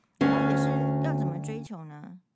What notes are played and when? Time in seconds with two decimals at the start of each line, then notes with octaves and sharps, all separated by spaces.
0.21 D2 C#4